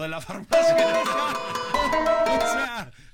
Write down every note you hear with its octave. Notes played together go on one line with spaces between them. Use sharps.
E4
B4
C5
D6
B4
B4
B5
D#4
E5
A#4
F5